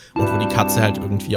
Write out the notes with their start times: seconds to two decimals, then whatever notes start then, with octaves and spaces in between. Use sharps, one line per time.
0.16 G2 G3 C4 E4 F#4 B4 A5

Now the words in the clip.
und wo die Katze halt irgendwie